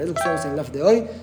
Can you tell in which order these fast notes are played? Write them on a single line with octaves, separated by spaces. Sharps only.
E5 G5 C#5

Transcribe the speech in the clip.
Es lo que estamos en el live de hoy.